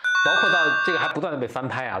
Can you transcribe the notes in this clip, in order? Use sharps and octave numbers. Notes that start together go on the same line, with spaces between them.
F#6
C#6
G6
D6
G6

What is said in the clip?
包括到这个还不断的被翻拍啊。